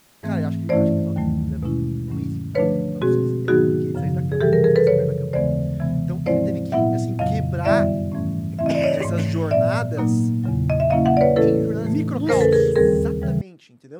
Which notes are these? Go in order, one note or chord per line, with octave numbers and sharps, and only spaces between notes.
G#2 E3 A3 C4
G2 E3 A3 C#4 E4 C5 D5
D#2 D#3 F#3 A3
B2 G#3 C#4 E4
G2 D#3 F#3 A3 C#4
D3 F3 A3 D4 B4 C#5
B2 G#3 C4 F#4 G#4
G#2 D#3 F#3 B3 D#4 F#4 G#4
F#2 C#3 F3
G#4
C3 E3 G3 G4 A4
G#4 A#4
G#4 A#4
A4 B4
F#2 C#3 F3 B4 C#5
D#2 C#3 E3 G#3 B3 C5 D5
C3 E3 G#3 B3
G#2 F3 G#3 C4 E4 C5 D5
A#2 F#3 B3 E4 E5 F#5
F2 C#3 F#3 D#5 F5
F#2 D#3 G3 B3 E4 D5 E5
G#2 E3 A3 C#4
C#3 E3 A3 C4 E4 E5
D#5
D5
C#5 D#5
G#2 E3 A3
A#2 F#3 B3 D5 E5
A#2 F#3 A#3 D#4
E2 C#3 F#3
D#5
E5
C#3 F#3 A#3 C#4 E4 D#5 F5
E5 F#5
D5
B4 C#5
A2 E3 A3 C#4 E4 A4 B4
A2 E3 A3
E2 C#3 E3 A3 C#4 A#4 C5
A4 B4
G#4 A#4
D#2 D#3 G3 C4 G#4 A#4
C#3 E3 G3